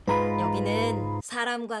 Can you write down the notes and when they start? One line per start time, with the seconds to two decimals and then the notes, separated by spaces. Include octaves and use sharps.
0.08 G#2 G#3 F4 B4 A#5 B5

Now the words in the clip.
여기는 사람과